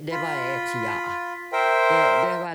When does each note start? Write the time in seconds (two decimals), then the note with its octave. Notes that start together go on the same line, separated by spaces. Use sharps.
0.11 F4 B5
1.53 A#4 C5 E5 G5